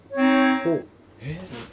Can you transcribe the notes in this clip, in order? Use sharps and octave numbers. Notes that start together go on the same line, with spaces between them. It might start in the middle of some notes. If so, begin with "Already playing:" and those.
C4 D#4 C#5